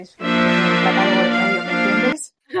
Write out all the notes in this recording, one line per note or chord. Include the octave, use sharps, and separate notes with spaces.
F3 A#3 D4 E5
D5
F5
F3 A#3 D4 F5